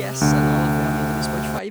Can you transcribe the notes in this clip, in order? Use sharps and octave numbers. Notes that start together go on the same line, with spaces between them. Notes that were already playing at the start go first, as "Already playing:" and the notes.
Already playing: C3
D2 D3